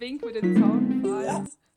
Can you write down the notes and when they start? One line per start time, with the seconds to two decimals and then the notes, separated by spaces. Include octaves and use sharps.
0.23 A#4
0.43 F#3 D#4 F4 B6
0.55 D3 G#3 A3 B3 C4 D#4
0.91 C4
1.04 G4
1.28 D3 G3